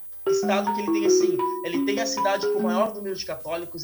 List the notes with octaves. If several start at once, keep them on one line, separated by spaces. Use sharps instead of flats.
G4
G#3
A#5
E4
F#4
F4
B5
C#4
C5
B5
G#4
A3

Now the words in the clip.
estado que ele tem assim, ele tem a cidade com o maior número de católicos,